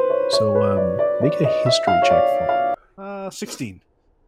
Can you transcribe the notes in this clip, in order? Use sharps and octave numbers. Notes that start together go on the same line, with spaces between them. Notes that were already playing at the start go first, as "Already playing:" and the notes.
Already playing: B4 C5
C#5
C#5
B4
D5
D5
D5
D#5
E5
F5
C#5
D5
F5